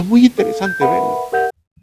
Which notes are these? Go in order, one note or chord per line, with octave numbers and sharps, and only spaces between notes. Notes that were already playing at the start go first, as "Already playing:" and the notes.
A4 F5
G6
A#4 B4 E5 F#5 B5
G4 A#4 E5 F#5 G6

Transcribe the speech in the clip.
es muy interesante verlo.